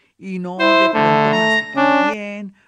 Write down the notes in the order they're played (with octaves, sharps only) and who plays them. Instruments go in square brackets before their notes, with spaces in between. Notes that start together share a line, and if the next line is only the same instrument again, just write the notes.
[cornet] E4 [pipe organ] C5
[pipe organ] D3 [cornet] A3
[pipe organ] A#5
[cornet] C#4 [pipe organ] D4